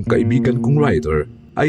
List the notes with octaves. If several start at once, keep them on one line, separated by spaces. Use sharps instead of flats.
A#2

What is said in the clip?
kaibigan kong writer, ay